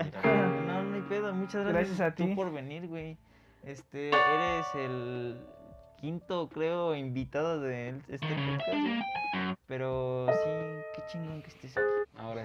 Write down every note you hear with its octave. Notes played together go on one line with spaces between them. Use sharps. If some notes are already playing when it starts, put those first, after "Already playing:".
C#3 A#3 G4 C7
C#5 D5 F#5
D#3
C#3
E5
D4
A#3
G5
G#5
F#2
A4 D#5
G#4 C5 F#6 A6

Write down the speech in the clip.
No, no hay pedo. Muchas gracias, Gracias a tú ti. por venir, güey. Este, eres el quinto, creo, invitado de este podcast, güey. Pero sí, qué chingón que estés aquí. Ahora